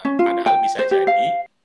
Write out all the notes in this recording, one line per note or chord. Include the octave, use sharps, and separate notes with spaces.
C#4
F4
G5
C5
G4
F5